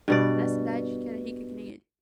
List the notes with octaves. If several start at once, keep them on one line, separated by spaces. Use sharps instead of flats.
G2 B2 D5